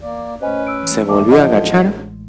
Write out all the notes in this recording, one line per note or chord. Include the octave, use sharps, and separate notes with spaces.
A#3 D5
C#4 B4 C5 D#5 G#5
E6 D7
G2 D#3 A3 D5 A5 D6
F3 E4 D#5 F#5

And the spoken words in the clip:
Se volvió a agachar